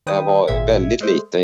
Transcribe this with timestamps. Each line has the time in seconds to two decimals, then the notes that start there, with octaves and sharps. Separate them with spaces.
0.06 D#3 B4 G5 D#6
0.48 G#1 A#2 G#3 E5 G#6
1.01 G#3 A3 C5